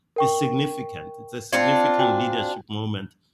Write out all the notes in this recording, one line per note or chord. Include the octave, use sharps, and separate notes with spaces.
A#4 G5 C#6
C4 D4 F4 G#6 C#7
F#4 G5 G#5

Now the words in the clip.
is significant. It's a significant leadership moment,